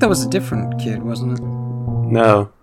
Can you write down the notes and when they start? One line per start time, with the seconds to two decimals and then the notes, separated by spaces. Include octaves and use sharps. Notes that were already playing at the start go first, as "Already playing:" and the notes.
Already playing: A2
0.08 B2 C4
0.53 B2 A#3
0.97 B2
1.42 B2
1.87 A#2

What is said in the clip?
that was a different kid, wasn't it? No,